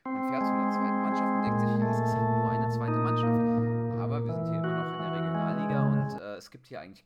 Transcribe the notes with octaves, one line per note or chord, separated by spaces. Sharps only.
C4
G#3
C4
G#3
A#2
A3
A#2
A#2
D#4
A#3
A#2
A#2
E3
F#4
E3
G#3
C#3